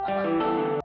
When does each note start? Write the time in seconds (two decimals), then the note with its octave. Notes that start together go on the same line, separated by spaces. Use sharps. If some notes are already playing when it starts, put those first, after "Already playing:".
Already playing: G4
0.08 G3
0.24 E3
0.40 E2 A4
0.57 D3